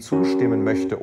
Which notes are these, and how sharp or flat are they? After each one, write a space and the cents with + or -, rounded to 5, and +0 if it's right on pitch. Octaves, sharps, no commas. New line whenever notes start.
C#4 +0 F#4 +35 A#4 +0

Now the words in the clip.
zustimmen möchte